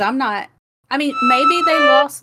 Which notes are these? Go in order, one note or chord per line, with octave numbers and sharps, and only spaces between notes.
E6
D5